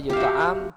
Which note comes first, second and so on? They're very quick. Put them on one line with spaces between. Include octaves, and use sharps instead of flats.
G4 F5 E5 F#4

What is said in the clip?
yut'am